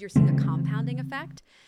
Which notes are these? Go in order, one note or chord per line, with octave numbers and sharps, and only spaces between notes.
C#3 E3 G#3 C4